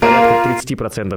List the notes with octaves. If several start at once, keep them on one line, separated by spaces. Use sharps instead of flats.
A#3 F4 A#4